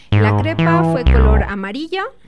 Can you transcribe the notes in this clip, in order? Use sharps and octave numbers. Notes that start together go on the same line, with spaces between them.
G#2
E3
C2